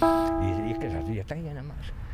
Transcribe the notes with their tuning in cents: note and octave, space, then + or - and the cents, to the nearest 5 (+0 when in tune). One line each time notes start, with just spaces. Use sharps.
E4 +0 G#5 -45 D#6 +0